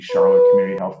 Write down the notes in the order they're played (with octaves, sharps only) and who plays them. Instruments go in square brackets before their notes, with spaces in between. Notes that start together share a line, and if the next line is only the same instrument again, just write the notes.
[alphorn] B4